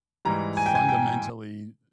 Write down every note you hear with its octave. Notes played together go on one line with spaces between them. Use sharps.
G#2 E3 G3 A#5
G#5
G5
G#5
G5